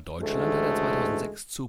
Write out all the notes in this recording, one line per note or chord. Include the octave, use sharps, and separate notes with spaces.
A1 D2 G#3 A3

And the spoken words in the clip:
Deutschland hat er 2006 zu